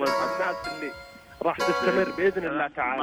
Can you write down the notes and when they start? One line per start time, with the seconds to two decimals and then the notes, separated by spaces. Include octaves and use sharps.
0.06 E4 A#4 C#5
0.64 F5
1.60 C#4 B4 C#5 F#5